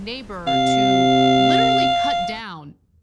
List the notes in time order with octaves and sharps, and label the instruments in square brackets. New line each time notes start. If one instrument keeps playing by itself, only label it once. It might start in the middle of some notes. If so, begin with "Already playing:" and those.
[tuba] C3 [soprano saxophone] F5